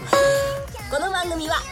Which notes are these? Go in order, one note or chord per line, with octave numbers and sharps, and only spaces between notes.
C#5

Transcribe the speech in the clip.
この番組は、